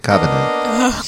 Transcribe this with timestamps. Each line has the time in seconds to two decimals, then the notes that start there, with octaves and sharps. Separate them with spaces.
0.09 A#3 B3 D4 D#5 F5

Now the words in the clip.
Covenant. Ugh.